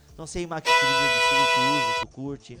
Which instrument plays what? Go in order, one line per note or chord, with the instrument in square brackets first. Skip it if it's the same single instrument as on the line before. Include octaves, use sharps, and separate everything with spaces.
[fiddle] B4 E5